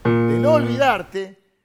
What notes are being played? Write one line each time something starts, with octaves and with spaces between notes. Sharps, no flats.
A#2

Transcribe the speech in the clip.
de no olvidarte